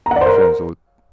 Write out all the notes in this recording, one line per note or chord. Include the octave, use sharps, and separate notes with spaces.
A#5
F#5
D5
C5
A#4